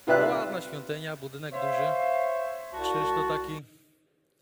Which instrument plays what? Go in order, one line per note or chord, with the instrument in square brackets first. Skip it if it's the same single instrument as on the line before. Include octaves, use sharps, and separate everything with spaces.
[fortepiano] C3 F4 B4 D5 E5 F#6
[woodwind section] C5 C#5 E5 [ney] F5
[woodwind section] C2 F#4 [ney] A5